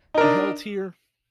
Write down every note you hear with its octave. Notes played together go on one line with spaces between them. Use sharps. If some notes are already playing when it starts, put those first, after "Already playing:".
D4 D#4 A#4 D#5